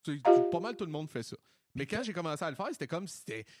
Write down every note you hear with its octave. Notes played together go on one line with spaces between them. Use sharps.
F4 G4 D#5 F5 A#5